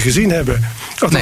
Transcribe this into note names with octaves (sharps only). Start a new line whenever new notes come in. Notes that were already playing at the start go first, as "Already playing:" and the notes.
G#3
E3
D#3
C#3
A#2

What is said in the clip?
gezien hebben. Althans, nee.